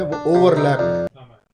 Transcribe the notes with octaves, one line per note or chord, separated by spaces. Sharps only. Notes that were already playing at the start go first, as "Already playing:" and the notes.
Already playing: D5
D4
C3
D#4
F2 D5